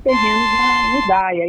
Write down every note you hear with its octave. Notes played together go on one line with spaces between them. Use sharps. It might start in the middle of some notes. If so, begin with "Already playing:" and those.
A5 C6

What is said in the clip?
terrenos na, no DAIA.